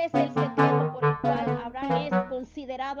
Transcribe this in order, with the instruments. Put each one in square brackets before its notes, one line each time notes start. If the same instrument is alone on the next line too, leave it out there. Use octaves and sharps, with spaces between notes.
[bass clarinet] C#3 [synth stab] B3 C#4
[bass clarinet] D3 [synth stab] A#3 C4
[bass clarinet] D3 [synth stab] B3 C#4
[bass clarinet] D3
D#3
D3
[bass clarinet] C#3 [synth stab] B3
[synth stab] A#3
[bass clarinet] D3 [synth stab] B3
[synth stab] C#4
[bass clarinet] E3 [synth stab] A#3 C4
[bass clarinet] F#3 [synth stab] B3